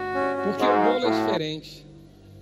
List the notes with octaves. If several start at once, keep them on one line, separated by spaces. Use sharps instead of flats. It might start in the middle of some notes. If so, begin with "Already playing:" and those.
Already playing: F#4
C#4
F#4
G#2 F#4
F5
A2 F#4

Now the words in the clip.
porque o bolo é diferente.